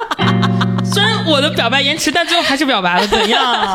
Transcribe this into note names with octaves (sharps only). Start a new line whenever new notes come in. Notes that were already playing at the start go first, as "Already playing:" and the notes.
A#2 F#3 F4 G4